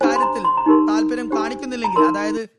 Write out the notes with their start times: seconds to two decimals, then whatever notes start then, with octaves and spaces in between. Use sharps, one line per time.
0.01 D4 G4 C5 G#5
0.16 C6
0.22 A#5
0.44 C6
0.57 A#5
0.66 D#4 G4 A#4 C6
1.31 D4 G4 C5
1.84 A#5
1.96 D#4 A#4 C6